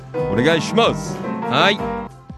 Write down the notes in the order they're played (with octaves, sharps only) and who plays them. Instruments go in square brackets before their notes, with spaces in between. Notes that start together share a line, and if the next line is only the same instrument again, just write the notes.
[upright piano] D#3 B3 B4
A3
G2
D#3
G2
F#3
A3 C4 C5
A3 A#3 A#4
G2 A3 A4
G2 A#3 A#4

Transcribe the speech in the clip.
お願いします。はい。い